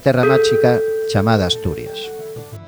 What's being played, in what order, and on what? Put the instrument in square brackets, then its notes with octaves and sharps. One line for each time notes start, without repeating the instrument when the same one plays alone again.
[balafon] G#4 [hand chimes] A4 G6 B6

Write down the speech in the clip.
terra máxica chamada Asturias.